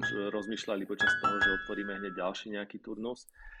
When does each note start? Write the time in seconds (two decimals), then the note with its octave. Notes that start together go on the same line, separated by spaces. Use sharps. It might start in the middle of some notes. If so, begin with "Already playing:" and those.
0.03 G#6
1.01 G#6
1.07 F#6
1.24 E6
1.41 G#6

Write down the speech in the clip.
už rozmýšľali počas toho, že otvoríme hneď ďalší nejaký turnus.